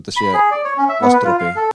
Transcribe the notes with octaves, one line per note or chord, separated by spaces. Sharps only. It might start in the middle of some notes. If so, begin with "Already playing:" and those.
B5
G#4
D5
C#5
C#4
E5
B3
B4
F4
F5
A4